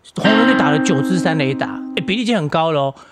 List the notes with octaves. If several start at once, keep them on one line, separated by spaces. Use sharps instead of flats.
C4 D#4 C5 A#5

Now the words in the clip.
红人队打了九支三垒打，哎，比例已经很高了哦。